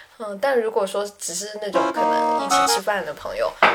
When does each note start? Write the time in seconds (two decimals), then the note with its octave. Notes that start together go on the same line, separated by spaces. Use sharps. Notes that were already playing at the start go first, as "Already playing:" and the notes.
1.74 C#4 E4 F4 C5
1.96 A#3 D#4
2.38 C#4
2.51 C#4 F#5 D#6 E6
2.68 A#4 G#5